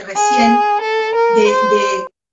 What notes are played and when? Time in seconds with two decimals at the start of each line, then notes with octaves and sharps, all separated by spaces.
0.16 G#4
0.82 A4
1.15 A#4
1.48 C5